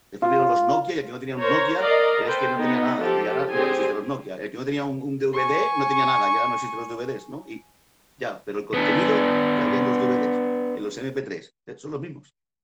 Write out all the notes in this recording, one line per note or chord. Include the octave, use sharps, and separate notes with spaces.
F4
A#4 C5 C#5 A#5
A#4 D5 D#5 F5 A#5
A4 B4 C5 G5
B3 D#4 B4
F3 G4 A4
D3 C4 G4 G#4 C5 G#5
G#5 C#6
B3 D4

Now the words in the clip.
Después vieron los Nokia y el que no tenía un Nokia es que no tenía nada y ahora ya no existen los Nokia. El que no tenía un, DVD no tenía nada y ahora no existen los DVDs, ¿no? Y ya, pero el contenido que había en los DVDs, en los MP3, eh, son los mismos